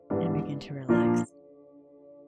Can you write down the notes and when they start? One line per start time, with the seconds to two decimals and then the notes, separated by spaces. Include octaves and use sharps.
0.10 G#2 E3 G3 B3 D4
0.89 A#2 F3 A#3 D4 F4